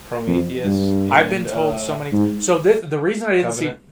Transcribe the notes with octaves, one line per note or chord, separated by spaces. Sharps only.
F2
G2
G#2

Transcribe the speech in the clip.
Prometheus. I've been told uh, so many. So this, the reason I didn't see